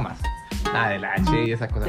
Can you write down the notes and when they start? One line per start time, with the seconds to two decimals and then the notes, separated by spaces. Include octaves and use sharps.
0.24 A#5
0.65 F#4 G#4
1.27 D#4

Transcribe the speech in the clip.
más. Nada del H y esas cosas.